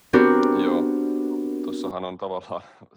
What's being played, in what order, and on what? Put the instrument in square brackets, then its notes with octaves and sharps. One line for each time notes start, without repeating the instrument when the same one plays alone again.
[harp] B3 C4 D4 F#4 G4 A#4